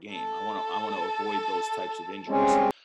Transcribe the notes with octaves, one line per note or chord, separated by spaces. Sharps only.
A4
C#3 G3 G#3 C4 C#4